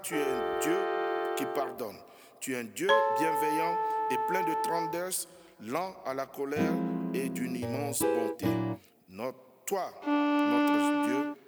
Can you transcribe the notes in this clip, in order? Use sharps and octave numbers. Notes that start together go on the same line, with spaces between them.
F4 G4 A4 D#5
A4 C#5 C6
F3 F#3 G#3 C4 E4
A#2
E4 G4 G#4 B4 C5
A#2 F#3 A#3 D4 E4
D4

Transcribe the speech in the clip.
tu es un Dieu qui pardonne. Tu es un Dieu bienveillant et plein de tendresse, lent à la colère et d'une immense bonté. Notre, toi, notre Dieu,